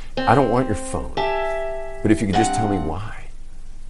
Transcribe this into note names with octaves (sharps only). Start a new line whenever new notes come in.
C4
G4 E5 G#5 A5
G2 C4 F#5